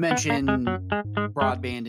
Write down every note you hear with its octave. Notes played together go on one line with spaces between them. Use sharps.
B3
G#2
A#3
E2
G#3
F#2 F#3
G#3
G#2
G#3
F#2 G#3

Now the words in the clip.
mentioned broadband